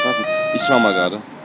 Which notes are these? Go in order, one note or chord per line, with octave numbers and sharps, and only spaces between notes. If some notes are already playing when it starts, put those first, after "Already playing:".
Already playing: D5
D#5
F5